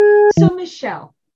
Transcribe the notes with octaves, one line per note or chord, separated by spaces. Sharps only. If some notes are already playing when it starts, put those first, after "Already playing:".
Already playing: G#4
E3